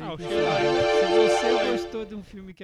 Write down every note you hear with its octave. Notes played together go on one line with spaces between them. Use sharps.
F4 A4 D5 G5